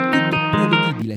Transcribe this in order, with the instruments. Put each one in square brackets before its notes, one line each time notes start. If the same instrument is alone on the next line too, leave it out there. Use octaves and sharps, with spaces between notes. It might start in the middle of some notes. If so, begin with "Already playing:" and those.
Already playing: [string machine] D#3 F3 [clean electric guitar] C4
[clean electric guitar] D#4
D#4
G#3
A#4